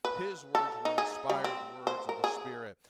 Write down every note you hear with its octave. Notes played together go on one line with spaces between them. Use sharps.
B4
A4
D#4
G#4
G3
C4
C5
A#4
G#4